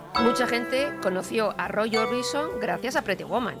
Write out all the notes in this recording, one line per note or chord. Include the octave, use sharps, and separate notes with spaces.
E4 B4 C#5 F#5 B5 E6
B4 F#5 D6